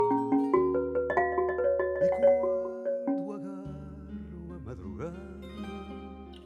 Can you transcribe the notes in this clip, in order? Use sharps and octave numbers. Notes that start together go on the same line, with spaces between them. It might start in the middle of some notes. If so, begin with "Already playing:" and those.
Already playing: G#4 A#5
C#4
C#4
F#4
B4
B4
D#5
F#4 F5
D#5
F#4
D#5
B4
C#5
F#4 D#5
D#5
C#5
F#5
C#5 F#5
F#4
F#4
C#5
C#4